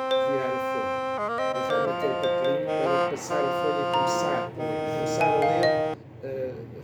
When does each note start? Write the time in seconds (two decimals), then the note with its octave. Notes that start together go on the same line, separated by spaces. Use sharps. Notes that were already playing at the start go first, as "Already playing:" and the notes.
Already playing: C4
0.11 C5
1.18 G#3
1.29 A#3
1.38 C4 D#5
1.54 C4
1.70 A#3 C5
1.86 F3
2.02 D#5
2.24 C5
2.45 C5
2.65 D#3
2.87 F3
3.30 F3
3.94 A#5
4.57 D#3
5.21 G#5
5.42 F5
5.63 D#5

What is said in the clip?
virar a folha, agarrar naquele papelinho para passar a folha e começar a ler. Começar a ler uh,